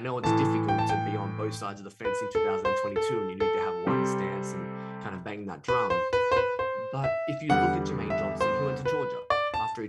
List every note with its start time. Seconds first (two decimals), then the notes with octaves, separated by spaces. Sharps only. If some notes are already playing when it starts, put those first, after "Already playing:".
0.23 A2 E3 A3 A5
0.68 G5
0.79 A5
0.89 G5
2.05 B4
2.35 A4
2.65 C5
2.96 A4
3.40 A4
3.87 C3 G3 C4
5.68 B4
5.90 C5
6.13 B4
6.32 C5
6.37 B4
6.59 C5
7.04 E5
7.49 E2 D3 G3 B3 F#5
8.10 E5
8.41 C5
8.85 B4
9.30 D5
9.54 A5